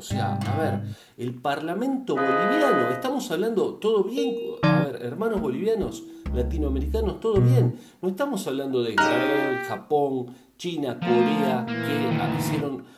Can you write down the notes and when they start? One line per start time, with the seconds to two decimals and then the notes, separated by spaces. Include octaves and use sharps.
0.10 G#2 C3 G3 G#3
0.41 G2 E3
2.17 F3 G#4 B4 D#5
4.17 A#4
4.63 D3 F3 D#4 D5 G#6
5.37 A3
5.82 E4
6.26 C#2
7.36 B2
8.98 C#3 D#4 G4 D#5 A#5 F6 F#6
11.02 F3 A3 A#3
11.68 A#2 E3 A#3
12.11 D2 D#3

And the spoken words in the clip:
sea, a ver, el Parlamento boliviano, estamos hablando todo bien, a ver, hermanos bolivianos, latinoamericanos, todo bien. No estamos hablando de Israel, Japón, China, Corea, que hicieron...